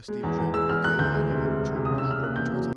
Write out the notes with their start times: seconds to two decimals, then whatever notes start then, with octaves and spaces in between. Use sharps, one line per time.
0.08 G#3
0.23 E2
0.38 E2
0.54 G#3 E6
0.69 E2 F6
0.84 E2 F#6
0.99 D2 G6
1.14 G#3
1.30 C3
1.45 C3
1.60 G#3
1.75 C3
1.85 D#6
1.90 C#3
1.98 E6
2.06 C#3 F6
2.21 A#3 F#6
2.36 E2 G6
2.52 F#3